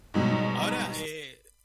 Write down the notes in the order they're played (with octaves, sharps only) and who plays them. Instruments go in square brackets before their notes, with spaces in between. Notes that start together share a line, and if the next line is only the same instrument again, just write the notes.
[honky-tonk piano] G#2 B2 F#3 G3